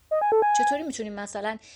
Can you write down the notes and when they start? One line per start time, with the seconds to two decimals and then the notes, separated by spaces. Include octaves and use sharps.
0.11 D#5
0.21 G#5
0.32 A4
0.42 G#5